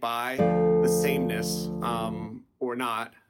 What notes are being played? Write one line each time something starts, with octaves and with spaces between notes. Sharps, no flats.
D2 F3 A3 A4 D5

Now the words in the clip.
by the sameness um, or not